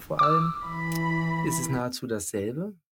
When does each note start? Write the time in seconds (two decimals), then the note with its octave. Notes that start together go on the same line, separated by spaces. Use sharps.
0.19 D6 E6
0.64 E3 B5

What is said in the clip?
vor allem, ist es nahezu dasselbe.